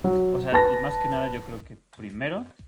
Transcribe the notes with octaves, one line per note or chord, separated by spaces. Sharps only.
F#3
B4 A5 A#6